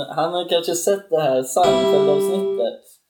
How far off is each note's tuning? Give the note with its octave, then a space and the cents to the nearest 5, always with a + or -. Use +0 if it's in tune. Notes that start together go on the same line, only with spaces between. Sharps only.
G3 +0 E4 +0 E5 +0